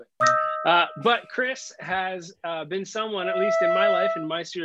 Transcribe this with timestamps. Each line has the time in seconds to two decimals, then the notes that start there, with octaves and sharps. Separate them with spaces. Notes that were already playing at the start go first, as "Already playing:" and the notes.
0.20 D#5 D#6 E6 G6 A#6
3.19 E5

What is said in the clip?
it. Uh, but Chris has uh, been someone, at least in my life, in my sphere